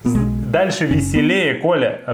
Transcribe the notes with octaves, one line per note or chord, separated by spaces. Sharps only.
B3
B1 B2 G#3
F#1 F#2 C#3 C#4
B3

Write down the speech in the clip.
Дальше веселее, Коля.